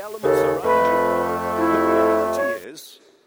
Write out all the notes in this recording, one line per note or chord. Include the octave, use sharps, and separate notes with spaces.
D#2 C#3 A4
F2 A3 B4
E4
C#5